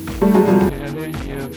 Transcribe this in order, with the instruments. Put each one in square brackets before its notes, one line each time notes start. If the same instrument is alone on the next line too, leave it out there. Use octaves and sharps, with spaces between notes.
[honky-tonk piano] G3 A3
F#3 G#3
F3 G3